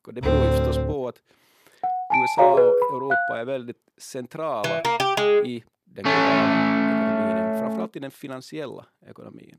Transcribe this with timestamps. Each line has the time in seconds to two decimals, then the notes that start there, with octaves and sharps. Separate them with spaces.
0.23 D2 A2 C4
1.84 F#5
2.10 G#5 A5 D7
2.38 F#4 G#4 C#5 F5 G#5 A#5
2.54 G#4 B4
2.82 B5
3.10 F5 F#6
4.64 E3
4.85 A#3
5.00 G4
5.17 G#3
6.05 A3 C#4